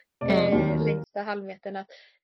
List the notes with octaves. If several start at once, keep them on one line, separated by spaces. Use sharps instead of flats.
F1 D5
D#2 D#3 F#3
A#4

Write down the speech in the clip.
Mm. Eh, längsta halvmetern att